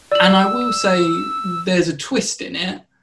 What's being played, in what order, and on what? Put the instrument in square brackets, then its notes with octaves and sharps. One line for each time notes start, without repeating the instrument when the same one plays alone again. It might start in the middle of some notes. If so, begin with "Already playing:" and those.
[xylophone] D5 F#7 [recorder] E6